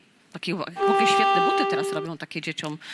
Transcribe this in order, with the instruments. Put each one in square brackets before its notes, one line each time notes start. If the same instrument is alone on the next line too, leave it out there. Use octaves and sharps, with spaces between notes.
[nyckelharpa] G4